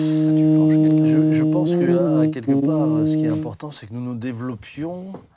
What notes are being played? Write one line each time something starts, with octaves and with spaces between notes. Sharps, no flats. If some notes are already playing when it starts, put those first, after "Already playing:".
Already playing: D#3
F3
F3
F3
D#3
C#3
C#3
D#3